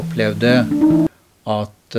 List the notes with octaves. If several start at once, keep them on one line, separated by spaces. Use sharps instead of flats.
E3
A3 D4
D4
D#4
E3 E4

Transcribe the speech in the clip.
opplevde at